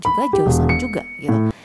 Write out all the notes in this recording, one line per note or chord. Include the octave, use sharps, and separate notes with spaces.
B5
G4
E1
C#7
A2